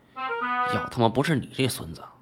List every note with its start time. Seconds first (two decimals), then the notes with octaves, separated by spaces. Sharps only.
0.17 C4
0.29 A#4
0.41 B3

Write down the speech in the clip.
要他妈不是你这孙子，